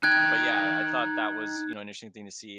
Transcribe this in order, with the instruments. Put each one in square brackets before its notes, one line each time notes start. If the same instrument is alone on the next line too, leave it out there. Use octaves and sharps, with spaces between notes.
[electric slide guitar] D#4 G5 [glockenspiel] F#6 G#6